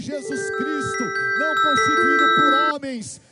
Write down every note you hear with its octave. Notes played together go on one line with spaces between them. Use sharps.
G4 B6
A4
G6
G4
E6
E6
B6
G6
E6
E6
A4 B6
F4 G6
E4 E6
D4 E6